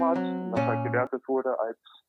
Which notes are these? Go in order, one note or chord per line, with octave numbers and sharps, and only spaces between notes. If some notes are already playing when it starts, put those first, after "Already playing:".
Already playing: C4
F#3
A#2 C#4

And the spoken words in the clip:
hat und das halt gewertet wurde als